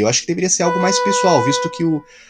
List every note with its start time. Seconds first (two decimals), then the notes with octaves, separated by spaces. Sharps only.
0.63 B4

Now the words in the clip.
Eu acho que deveria ser algo mais pessoal, visto que o,